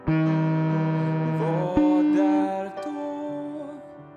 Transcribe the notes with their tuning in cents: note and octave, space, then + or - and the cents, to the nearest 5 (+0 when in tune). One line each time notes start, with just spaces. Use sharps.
D#3 +35
D4 +35